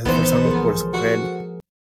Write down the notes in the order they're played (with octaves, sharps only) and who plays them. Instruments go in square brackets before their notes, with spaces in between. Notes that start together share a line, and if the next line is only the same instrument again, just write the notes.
[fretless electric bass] B1 D#3 E3 [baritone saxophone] B3 [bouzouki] A4 C5
[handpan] F3 G#4 A#4
[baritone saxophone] F#4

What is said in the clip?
esforzamos por escoger,